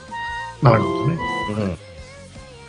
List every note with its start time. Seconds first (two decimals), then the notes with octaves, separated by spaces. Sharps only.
0.11 A#5
0.67 F3 E4 G4 C6
1.17 A2 F3 B3 B5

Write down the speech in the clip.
なるほどね。うん。